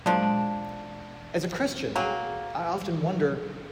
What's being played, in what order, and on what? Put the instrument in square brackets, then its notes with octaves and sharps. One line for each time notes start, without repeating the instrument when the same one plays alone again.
[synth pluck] A#2 F#3 G#3 [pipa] F3 D4
[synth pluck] G#3
[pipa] F#3 A#3 [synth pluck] G#4 G5 G#5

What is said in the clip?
As a Christian, I often wonder